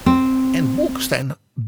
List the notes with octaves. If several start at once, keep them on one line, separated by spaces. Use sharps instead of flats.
C4